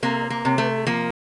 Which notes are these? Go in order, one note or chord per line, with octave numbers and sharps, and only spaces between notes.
C3 A#3
A#3
C3
A3
F3 A#3